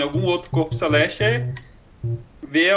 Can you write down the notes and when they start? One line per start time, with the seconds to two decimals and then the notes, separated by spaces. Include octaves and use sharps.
0.15 B2
0.53 C3
0.71 A#2
0.90 A#2
1.21 A#2
1.28 B2
2.04 A#2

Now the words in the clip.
algum outro corpo celeste, é ver